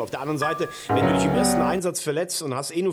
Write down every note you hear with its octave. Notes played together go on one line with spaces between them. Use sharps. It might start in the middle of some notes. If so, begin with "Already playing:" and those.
D6 G#6
G#2 D#3 E3 C#4
C#2 F#3
G3 B3